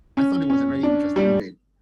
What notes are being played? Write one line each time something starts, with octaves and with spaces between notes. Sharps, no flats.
C#4
C#4
D4
G3